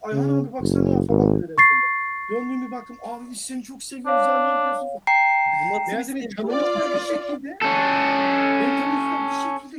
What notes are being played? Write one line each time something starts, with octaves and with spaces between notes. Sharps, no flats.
C#3
F#1
G#1
C#6 A6 C7
D4 C#5 F5
G5 A#5 C7
F4 D5
C#4 A4